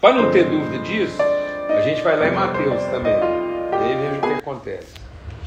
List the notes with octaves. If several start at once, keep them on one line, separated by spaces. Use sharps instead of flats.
G2 D3 F3 G#3 C4 C5
D5
D#4 D#5
F2 C3 G3 B3 D5
C5
C5
D5
C5
D#4 D#5
F4 F5
G4 G5
B3 G#4 G#5